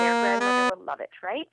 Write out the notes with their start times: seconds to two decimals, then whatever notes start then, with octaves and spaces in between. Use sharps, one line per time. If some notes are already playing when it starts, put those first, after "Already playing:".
Already playing: A#3
0.41 B3